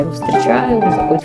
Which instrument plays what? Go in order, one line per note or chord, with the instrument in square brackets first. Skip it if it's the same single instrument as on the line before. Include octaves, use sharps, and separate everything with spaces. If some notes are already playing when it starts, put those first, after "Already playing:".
Already playing: [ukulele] D4 A4
A5
D#4 G4 A#4 G5
A5
D#4 A4 G5
G5
F#5